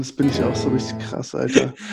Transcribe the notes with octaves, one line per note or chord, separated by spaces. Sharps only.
B3
A#2
G#3
A2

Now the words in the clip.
Das bin ich auch so richtig krass, Alter.